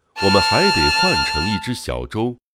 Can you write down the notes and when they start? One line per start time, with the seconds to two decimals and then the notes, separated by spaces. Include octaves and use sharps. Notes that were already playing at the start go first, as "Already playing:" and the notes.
0.19 A5 F6